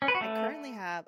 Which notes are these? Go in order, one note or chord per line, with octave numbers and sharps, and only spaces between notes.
C#4
B4
F#4
A3